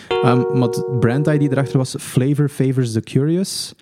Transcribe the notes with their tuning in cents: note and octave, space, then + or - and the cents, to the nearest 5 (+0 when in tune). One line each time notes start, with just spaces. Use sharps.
F#4 +0 A#4 +0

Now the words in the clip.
Ehm, maar het brand ID erachter was Flavor Favors the Curious.